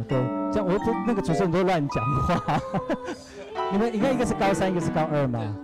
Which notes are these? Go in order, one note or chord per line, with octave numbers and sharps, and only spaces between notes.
G3 D4 C#5 E5 A#5 E6
F#3 E4 G5 A#5
G3 A#3 D6
C4 G4
G#4 B4 D5 F5
B5 D#6
F#4 E5 G5 B5 E6
F#4
G2 D3 D#3
A2 D#3 B4
B1 E3 B3